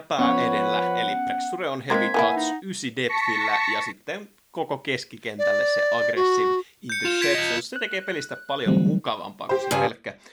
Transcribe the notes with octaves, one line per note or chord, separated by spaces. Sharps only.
F3 B3 C#4 B4 C#5 F#5
G#3 A#3 C4 D#4 G#6 B6
E3 A#3 E4 F#5 G#5
D#4
A5 C#6 A#6 B6 C#7
D5
F#4
G6 C#7
F4 E7
G#6 B6 D7
F4 D#5
F#6
D3 E3 F#3 G3 A3 C4
G4 C5
G2 C#3 G#5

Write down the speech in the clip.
pää edellä, eli pressure on heavy touch 9 depthillä ja sitten koko keskikentälle se aggressive interception. Se tekee pelistä paljon mukavampaa kuin se pelkkä